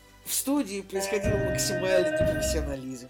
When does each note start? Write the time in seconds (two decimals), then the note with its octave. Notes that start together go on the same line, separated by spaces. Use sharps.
0.95 G3
1.24 C3 C#4 D#4
2.21 C2 A3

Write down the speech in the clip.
в студии происходил максимальный непрофессионализм.